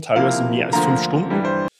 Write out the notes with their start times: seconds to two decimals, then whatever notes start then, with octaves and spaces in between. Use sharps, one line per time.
0.15 C3 F3 A#3 E4 F5
0.72 D2 D3 F3 A#3 F4 A#5
1.30 G2 E3 G3
1.45 C5